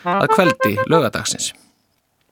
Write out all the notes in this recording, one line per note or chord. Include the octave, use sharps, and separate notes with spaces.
F3
G3
A4
C5
C5
C5
A4